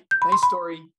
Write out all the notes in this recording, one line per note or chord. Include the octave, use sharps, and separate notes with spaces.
G6
B5
C6
B5